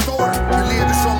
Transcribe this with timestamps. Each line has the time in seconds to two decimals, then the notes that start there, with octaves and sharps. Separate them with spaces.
0.19 B2 F#3 B3 F#5
0.33 F#5
0.48 B2 F#3 B3 G5
0.78 B2 F#3 B3 G#5
0.94 G#5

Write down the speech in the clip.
storm. Vi lever som